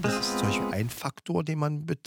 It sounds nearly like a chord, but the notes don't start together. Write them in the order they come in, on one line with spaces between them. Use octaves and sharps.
G#3 C4 G#4 F4 B3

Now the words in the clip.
Das ist zum Beispiel ein Faktor, den man